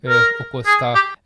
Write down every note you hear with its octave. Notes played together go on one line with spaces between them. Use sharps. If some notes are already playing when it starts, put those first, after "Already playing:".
A#4
G#4
G4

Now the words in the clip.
okozta